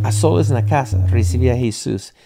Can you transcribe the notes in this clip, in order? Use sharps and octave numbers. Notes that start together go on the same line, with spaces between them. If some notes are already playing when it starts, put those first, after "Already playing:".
Already playing: G#2
F#2
F2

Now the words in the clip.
a solas en la casa, recibí a Jesús